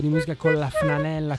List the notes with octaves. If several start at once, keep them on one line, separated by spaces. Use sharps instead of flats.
B4
B4
D#5
C#5
B4
C#5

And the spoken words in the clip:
di musica con la flanella